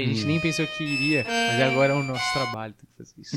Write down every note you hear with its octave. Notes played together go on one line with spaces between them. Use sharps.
D#5
E7
A#3 G6
D7
F#5 C6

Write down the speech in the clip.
a gente Hum. nem pensou que iria, mas agora é o nosso trabalho tem que fazer isso.